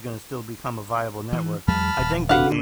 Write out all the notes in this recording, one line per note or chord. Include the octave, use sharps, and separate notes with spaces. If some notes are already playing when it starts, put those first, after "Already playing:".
E3
E2 F#3 G#3 A5 B5 F6
D#1
D4 F#4 A4 B4 F5 F#5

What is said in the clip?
gonna still become a viable network. I think they knew Mm-hmm.